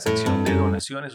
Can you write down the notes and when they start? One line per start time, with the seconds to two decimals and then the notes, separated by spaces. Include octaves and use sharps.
0.06 A2 A4
0.26 G2 C4
0.46 F#2 G3